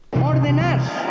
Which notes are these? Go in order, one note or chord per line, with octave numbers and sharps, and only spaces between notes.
C3 E3
C3
C3
F#3
E3